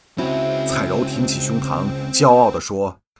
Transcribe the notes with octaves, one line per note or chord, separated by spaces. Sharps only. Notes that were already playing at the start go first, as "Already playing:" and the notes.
C#2 C4 C#4 E4 F#4